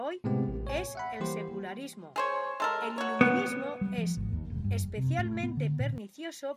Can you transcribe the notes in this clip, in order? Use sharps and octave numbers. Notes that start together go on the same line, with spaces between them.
A2 C3 G#3 B3 C4 G4
A1
C#5 G#5
E5 F#5 B5
E3 G3 A#3 G4 C5 C6
G#4 C5 C#5
G#3 A4 A#4
F#4 C#5
B3
G3
F3
G#1
D#2
E1
G2
F#1
C3
A2
B3
D3
A#2